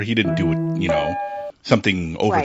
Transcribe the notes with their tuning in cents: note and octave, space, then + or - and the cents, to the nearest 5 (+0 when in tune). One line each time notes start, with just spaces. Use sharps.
E3 -40 E4 +0
D5 -5 G#5 -40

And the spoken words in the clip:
He didn't do it, you know, something over right.